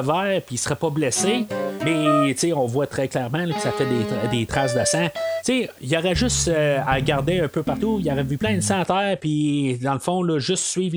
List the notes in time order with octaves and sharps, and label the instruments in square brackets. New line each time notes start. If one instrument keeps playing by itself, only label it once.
[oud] D2 G#3 [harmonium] F#4
[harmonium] C#3 C5 [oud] G3 D4 G4
[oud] D#4 E4 [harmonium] E5
[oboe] D#5
[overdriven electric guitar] G#3 G#4
D5
E5
[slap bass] C#2 C#3
D3
D1 D3 D#3
D2 A3 C4
G#2 G#3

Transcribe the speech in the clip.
verre, puis il serait pas blessé. Mais tu sais, on voit très clairement que ça fait des, des traces de sang. Tu sais, il aurait juste à garder un peu partout. Il aurait vu plein de sang à terre, puis dans le fond, là, juste suivre